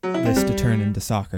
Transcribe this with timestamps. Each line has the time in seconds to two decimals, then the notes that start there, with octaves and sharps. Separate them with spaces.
0.03 F#3
0.14 E4
0.25 C4
0.36 G3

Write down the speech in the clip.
this to turn into soccer